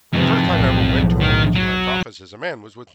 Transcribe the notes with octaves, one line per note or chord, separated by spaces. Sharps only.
F2 G#2 C3 E3
B1 E2 A2
D#3
F#3